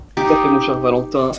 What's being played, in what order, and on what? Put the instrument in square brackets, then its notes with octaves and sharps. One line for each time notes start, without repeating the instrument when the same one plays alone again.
[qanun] D#4 G4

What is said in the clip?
Tout à fait, mon cher Valentin.